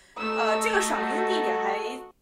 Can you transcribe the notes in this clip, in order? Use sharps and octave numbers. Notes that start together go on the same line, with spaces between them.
A3 A4 D#5 A#5 E6
F#4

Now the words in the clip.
呃，这个赏樱地点还